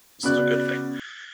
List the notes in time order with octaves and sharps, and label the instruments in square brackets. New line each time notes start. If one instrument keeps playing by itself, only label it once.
[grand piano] C#3 B3 F#4 D5 F#6